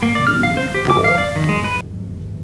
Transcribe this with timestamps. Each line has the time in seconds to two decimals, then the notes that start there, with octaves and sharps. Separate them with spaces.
0.03 A#3
0.15 D5
0.27 F6
0.43 F5
0.57 C5
0.74 G4
0.90 D6
1.04 F5
1.18 D5
1.36 D#3
1.49 G#3
1.64 B4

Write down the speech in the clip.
muy pronto.